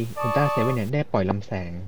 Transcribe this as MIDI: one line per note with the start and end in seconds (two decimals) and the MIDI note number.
0.17 0.74 74
0.17 0.73 81
0.17 0.73 85
0.17 0.73 87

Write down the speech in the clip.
อุลตร้าเซเว่นเนี่ยได้ปล่อยลำแสง